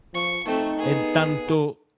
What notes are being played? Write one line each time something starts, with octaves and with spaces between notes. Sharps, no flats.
F3 C#6
A3 C4 D#4
B3 G#4